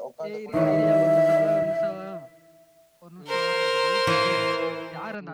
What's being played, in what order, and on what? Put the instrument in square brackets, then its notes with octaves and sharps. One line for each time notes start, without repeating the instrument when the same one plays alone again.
[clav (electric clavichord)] D#3 E3 C#5 [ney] E5
[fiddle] A#4 C5
[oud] E3